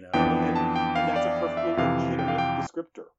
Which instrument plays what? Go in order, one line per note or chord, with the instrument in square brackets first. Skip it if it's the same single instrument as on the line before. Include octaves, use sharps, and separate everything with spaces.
[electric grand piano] F2 E3 B3 D4 G5
A5
G5
F5
D5
E5
F2 C3 E3 F5
G5
F5
G5